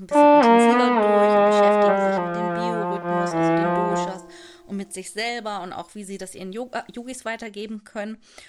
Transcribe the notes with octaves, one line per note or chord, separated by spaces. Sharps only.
D4
A#3
B3
G#3
G3
F3
F3
E3
F3